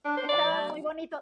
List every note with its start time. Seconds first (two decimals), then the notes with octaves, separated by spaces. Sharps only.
0.05 D4
0.17 C5
0.29 D5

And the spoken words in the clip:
Estaba muy bonito.